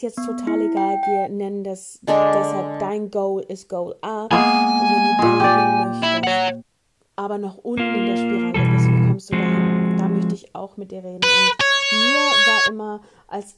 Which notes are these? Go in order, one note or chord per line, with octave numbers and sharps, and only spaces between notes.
B3
E4
G5
G5
D3 G#3 D4 D5
G#3 A#3 B3 G#5
A#2 G#3
G4 D5
E4
C#5 F#5
A#3 F4
B2 E3 G3 A4
F3 G#3 C4 F#4
B4
C#5